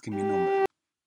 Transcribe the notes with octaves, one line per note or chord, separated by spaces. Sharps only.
G4